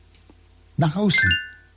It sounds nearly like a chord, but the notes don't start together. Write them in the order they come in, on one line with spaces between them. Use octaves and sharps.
C7 G6 A6 F#6 F7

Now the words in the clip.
Nach außen,